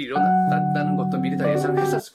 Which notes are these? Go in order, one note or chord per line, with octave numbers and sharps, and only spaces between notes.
F#3 F#5
D3
F#3
C4
D3 D5
F#4
G4
G4